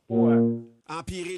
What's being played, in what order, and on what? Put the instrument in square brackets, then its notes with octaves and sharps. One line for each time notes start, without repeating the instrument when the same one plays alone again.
[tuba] A#2